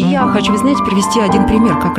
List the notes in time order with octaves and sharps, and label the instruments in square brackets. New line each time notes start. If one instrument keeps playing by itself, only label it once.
[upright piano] E2 C3 G3 B5 D6
C6 E6
B5 D6
B5
A5 C6
E2 D3 A3 G5 B5
C6
D6
A5 C6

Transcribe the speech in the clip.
я хочу, вы знаете, привести один пример, как